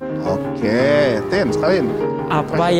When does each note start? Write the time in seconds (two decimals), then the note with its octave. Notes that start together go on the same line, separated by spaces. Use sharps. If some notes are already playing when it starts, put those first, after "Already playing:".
Already playing: D#2 C4 C5
0.10 D#3
0.26 C#3 C#4 C#5
0.44 D#2
0.61 A#3 F4
0.79 A#1
0.97 G3
1.14 G2
1.31 F1 G4
1.49 D#3 G#3 G#4
1.66 G2 F4
1.78 G4
1.83 D#3
1.89 G#3 G#4
2.00 C#3 A#3 A#4
2.19 D#2
2.36 C#2
2.53 C#2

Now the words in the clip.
Oke, Tin, sekalian. Apa Terakhir.